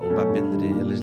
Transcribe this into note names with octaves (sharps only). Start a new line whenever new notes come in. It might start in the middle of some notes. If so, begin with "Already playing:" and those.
Already playing: B2 A4
F#3 A3 C#4
G2
D#3 G3
A#2